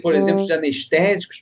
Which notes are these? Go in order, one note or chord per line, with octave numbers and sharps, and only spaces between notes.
G3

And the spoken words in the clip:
por exemplo, de anestésicos